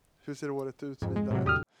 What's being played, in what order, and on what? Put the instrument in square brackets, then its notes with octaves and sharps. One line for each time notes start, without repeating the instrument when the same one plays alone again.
[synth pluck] F2 G#2
G#3
A2 C3 F#3
[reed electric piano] E2 D#6 F6 [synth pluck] D3 G4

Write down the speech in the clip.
Hur ser året ut vidare?